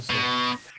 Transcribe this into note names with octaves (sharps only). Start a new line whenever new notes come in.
B2